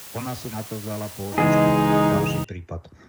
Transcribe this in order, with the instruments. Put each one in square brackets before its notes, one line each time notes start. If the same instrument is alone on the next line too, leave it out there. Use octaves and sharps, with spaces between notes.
[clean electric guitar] C#2 E3 B3 [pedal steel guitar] G#3 G#4 [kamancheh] D#4